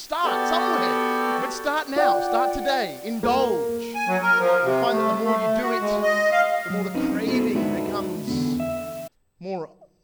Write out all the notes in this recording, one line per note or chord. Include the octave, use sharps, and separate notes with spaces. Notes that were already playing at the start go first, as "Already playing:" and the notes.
B3 F#4 G4 A4 D5
F4 D5 F#5 G5
A#3
G#5
F#3
A#4
F3
C3
A3
A3
A3
F#4
G#3
D#5
F5
F#3
C4 C#4 D#4 B4
B3 E4 F#4 G#4 A4 C5
G#3 D4 D#4 F#4 B4 E5
E2 D3 B3
E5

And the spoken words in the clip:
start somewhere. But start now. Start today. Indulge. You'll find that the more you do it, the more the craving becomes more